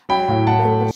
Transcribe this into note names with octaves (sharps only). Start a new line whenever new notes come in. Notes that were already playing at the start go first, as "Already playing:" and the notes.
F#3 G5 B5
A2
A2 F#5 A5
A3